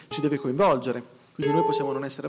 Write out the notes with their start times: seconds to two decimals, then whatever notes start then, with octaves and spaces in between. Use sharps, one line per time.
0.11 G#4
1.42 G#4 A4